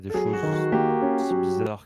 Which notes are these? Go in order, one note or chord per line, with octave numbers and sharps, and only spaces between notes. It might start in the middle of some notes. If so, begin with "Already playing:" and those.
A4
F#3 G#4
F#4
D#3
F#4
A#3 G4
C#4
F#3